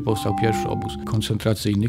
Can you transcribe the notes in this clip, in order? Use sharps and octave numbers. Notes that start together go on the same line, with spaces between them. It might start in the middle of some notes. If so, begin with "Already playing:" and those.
Already playing: D4
C4 G5
G#5
G3 G5
F4
G#3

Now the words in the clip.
powstał pierwszy obóz koncentracyjny